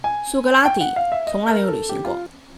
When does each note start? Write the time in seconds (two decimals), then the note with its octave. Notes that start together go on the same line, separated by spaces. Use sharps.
0.04 G#5
0.65 G5
0.81 F#5
0.96 F5
1.12 E5
1.27 D#5
1.48 A#4
1.68 A4
1.89 G4
2.05 F4